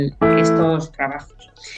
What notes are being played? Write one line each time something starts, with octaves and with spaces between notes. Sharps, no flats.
E3 A3 E4 A4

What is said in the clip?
estos trabajos.